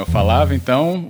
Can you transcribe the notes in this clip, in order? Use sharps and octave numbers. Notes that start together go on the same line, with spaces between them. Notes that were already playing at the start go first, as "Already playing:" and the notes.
E2
B2
F2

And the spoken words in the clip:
eu falava, então